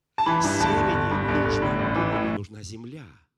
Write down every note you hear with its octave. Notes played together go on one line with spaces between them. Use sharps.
A5
E3 B5
G2
G1 A5
G1
G1
G2
G1
G1
A2
A1
E3
A2